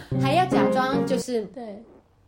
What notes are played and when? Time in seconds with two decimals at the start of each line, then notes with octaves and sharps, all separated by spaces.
0.11 C3 F#3 C4
0.51 C#3 F#3 G#3 C4 C#4
0.92 C#3 F#3 A#3 C#4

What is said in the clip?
还要假装就是对。